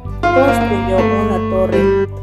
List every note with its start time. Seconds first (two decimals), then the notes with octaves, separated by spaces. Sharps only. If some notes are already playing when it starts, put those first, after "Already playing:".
0.23 F4
0.36 C4
0.48 A#3
0.61 A#3
0.98 A3
1.72 G3